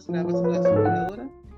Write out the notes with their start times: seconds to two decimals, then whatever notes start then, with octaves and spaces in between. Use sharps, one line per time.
0.09 F3
0.25 F3
0.34 C#5
0.40 F3 B4
0.55 F3 C#5
0.65 C#5
0.70 G#2
0.76 A4
0.85 F3 F#5